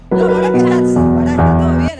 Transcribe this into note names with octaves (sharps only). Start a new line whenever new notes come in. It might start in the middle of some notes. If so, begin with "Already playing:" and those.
F#3 B4
A#4
B4
B2
E2
E2